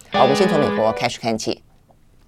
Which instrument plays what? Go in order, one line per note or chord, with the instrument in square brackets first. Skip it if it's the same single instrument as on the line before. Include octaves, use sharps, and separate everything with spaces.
[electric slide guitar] G#3 [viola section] B4 [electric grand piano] D5 F#5 [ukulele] D#5 G5 A#5